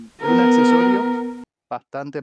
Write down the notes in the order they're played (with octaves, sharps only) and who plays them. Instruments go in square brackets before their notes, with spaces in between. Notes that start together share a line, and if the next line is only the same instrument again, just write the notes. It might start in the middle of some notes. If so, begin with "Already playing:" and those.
[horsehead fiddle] B3 A#4